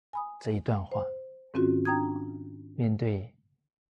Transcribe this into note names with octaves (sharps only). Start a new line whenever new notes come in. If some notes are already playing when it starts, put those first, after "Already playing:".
G#5 B5 D#6
C5
G#2 D#3 C4 C#4 F4 F#4
D4 G5 A#5 D#6 G#6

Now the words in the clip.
这一段话，啊，面对